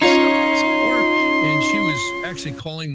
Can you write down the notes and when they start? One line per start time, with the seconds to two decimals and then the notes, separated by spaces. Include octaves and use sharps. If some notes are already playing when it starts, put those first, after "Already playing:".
0.02 C#4 D#4 F4 C#5 C6